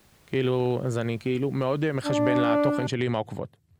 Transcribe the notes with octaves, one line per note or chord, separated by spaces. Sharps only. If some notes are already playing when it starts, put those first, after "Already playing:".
D4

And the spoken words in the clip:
כאילו אז אני כאילו מאוד מחשבן לתוכן שלי עם העוקבות.